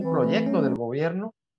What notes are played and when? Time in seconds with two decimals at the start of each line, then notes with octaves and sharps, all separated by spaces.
0.01 E3 C4
0.24 A3
0.46 F#3 C#4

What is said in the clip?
un proyecto del gobierno